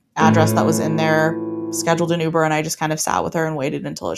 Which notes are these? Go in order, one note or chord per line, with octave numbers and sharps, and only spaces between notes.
A2 E3 F3 A3 C#4